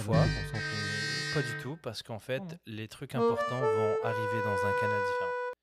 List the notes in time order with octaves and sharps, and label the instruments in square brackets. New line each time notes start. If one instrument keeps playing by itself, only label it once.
[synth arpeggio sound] G#1 [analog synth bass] D3 [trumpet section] D#4 G4 D5
[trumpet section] C4 D#4
[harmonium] A#3
D5
A4
B4